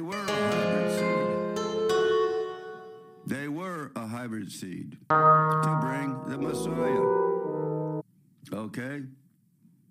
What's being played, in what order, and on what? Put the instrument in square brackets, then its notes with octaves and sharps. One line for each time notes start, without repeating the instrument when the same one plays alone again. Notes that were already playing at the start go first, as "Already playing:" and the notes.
[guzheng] D5
G#3
F3
C5
A4
F#4
[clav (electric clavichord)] D#3
[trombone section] A1 E3 B3 C#4 F#4 A#4
F3 F#3 G4 A#4 B4
D#3 D#4 A4